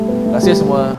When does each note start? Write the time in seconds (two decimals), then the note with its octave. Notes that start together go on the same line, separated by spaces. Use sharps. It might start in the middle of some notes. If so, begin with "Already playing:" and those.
Already playing: G3 A3
0.08 B3
0.26 A3
0.43 G3